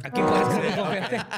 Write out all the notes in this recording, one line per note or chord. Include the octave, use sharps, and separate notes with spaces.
D#3 F#3 B3